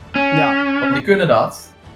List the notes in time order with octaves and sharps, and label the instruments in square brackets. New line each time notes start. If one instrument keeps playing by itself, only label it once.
[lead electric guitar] C#4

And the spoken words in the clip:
Ja, Want die kunnen dat.